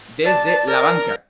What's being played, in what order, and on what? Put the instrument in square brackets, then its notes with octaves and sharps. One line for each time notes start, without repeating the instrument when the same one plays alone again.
[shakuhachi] D5 [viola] A5
[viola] A#4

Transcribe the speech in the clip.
desde la banca.